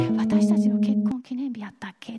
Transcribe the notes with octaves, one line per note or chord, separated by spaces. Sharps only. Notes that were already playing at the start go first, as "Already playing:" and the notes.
Already playing: B2 E4
A3
G#3